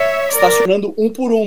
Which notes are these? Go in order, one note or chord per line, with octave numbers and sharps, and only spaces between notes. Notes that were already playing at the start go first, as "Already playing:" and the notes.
Already playing: C#5 E5
A#4 D5